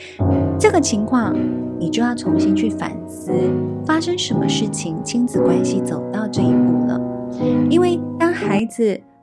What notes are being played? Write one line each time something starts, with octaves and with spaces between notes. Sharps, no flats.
F#1 F#2 D#3 F#3 C#4
B1 B2 F#3 D#4
F#2 F#3 D#4
G#2 D#3 F#3 B3 F#4
D#2 C#3 G#3
B2 F#3 C#4 B4
C#2 B2 B3
G#2 D#3 B3
D#3 G#3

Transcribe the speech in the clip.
这个情况。你就要重新去反思，发生什么事情，亲子关系走到这一步了。因为当孩子